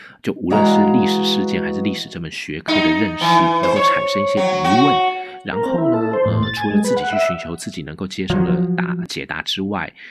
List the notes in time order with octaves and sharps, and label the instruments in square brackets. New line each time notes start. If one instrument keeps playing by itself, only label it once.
[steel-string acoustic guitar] E3 G#3 F#4 F5 A#5
[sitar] D#4
E3
C5
C#5
F#3
F#4
[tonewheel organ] A#4
C4
E4
A4
C5
A2
A6
G#5
G#3
B4
F#5
E5
[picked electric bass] F3 F#3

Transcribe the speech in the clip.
就无论是历史事件还是历史这门学科的认识，能够产生一些疑问，然后呢，呃，除了自己去寻求自己能够接受的答解答之外，